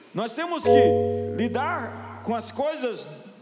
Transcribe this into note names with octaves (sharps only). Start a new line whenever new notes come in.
G2 A#3 G#4 B4 F5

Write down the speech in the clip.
Nós temos que lidar com as coisas